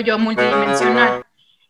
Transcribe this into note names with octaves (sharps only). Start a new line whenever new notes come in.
B2
C#3
C#3
B2
B2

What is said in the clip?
yo multidimensional.